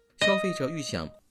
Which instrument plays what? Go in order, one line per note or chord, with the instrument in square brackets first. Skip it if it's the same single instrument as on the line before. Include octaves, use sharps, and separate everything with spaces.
[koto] D#5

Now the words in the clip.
消费者预想。